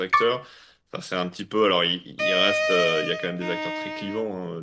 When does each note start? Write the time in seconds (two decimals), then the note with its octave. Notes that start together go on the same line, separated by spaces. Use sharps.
0.13 C#6 D6 A6 C#7
2.19 D#5
3.42 D#4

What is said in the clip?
acteurs. Ça c'est un petit peu. Alors il, il reste, euh, il y a quand même des acteurs très clivants hein,